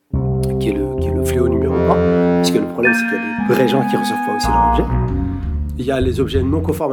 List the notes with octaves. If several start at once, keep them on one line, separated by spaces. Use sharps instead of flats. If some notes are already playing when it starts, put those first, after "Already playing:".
C2 C3
E2
F2
A#3 G6 A6 D#7
G#3 B3 G#5
A#1 G#3 A#3
B1
F1 C#4
D2
D#2 G#2
F2